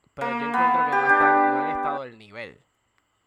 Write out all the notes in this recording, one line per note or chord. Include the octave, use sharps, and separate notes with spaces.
A#3
B3
G4
D4